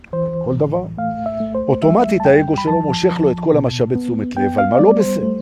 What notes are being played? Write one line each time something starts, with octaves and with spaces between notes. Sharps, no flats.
E3 C5
A2
A3 F5
E5
A3
C5
G3 E5
A5
F2 G5
B5
F3 A5
F3
B2
B3
B3 G5
F5
G3 D5
C5
A3